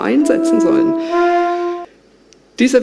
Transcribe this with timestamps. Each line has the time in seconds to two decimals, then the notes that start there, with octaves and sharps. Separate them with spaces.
0.22 E4
1.11 F4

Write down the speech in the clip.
einsetzen sollen. Diese